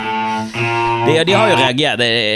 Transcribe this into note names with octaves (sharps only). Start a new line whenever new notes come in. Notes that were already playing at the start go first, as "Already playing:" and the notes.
Already playing: A2
A#2
A#2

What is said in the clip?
De, de, har jo reagert det,